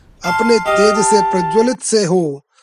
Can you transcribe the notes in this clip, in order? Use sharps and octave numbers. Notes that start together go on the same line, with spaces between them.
F5 A5 C6
G4 D#5 F5
A5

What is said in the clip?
अपने तेज से प्रज्वलित से हो